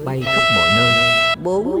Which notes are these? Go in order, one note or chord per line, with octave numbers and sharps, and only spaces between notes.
E5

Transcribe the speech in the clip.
bay khắp mọi nơi. Bốn